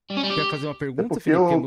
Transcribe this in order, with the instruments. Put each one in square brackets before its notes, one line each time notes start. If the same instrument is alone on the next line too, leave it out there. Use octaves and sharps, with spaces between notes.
[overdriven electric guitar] G3
C#4
G3
G4